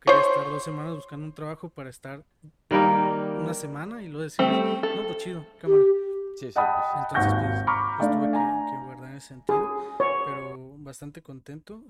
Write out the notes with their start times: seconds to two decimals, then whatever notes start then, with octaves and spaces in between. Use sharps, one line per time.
0.07 C5 C#5
2.71 D#3 G3 A#3 D#4
4.39 G3 A3 C4
4.83 A4
5.67 G4
6.56 D#5 F#5 G5 A5 B5 D#6
7.14 G#1 D#2 F#5 C#6 G6 A#6
7.67 A#5 B5 C#6 D6 F6
8.00 A3 D4 D5 F5
8.33 G#5 A#5
9.49 G#4
10.00 C#5